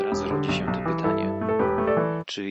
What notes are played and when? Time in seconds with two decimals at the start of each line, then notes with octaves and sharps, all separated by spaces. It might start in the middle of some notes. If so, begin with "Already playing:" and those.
Already playing: G4
0.12 E1
0.30 D3
0.49 B1
0.68 B1
0.86 E3
1.04 G2 E4 A4
1.23 G2
1.41 A3
1.49 A4
1.59 E1 G4 B4
1.78 A3
1.87 A4 D5
1.97 E3